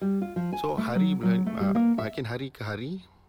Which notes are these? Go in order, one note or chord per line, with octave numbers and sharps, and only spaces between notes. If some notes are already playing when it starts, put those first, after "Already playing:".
G3
F4
F3
G#5
A3
F#3
F#3
A3
G3
A#3
E5